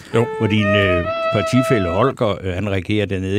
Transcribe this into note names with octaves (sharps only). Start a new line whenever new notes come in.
A4
D#5
E5
E5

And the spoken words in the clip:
Jo. hvor din øh, partifælle Holger, øh, han regerer dernede.